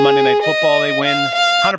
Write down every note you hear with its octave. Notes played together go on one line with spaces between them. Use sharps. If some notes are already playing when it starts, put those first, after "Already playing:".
Already playing: G#4
D#5
F5
F5